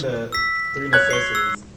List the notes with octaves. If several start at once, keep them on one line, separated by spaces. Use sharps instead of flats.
E6 B6
C#5 F#6 G#6
C#6 C7
E6